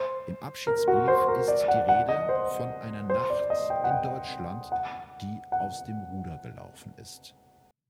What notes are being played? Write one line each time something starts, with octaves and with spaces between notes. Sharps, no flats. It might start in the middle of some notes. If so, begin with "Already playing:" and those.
Already playing: C5
A#4
F#4
C5
A#4
D5
F#5
F#5
D#5
C5
C5
D5
D#5
G5
F#5
G5
F#5
F#5